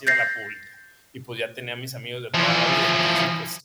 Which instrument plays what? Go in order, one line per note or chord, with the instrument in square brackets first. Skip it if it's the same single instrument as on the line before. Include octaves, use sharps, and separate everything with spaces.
[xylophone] G6 A6 A#6 C7
[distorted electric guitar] E3 F3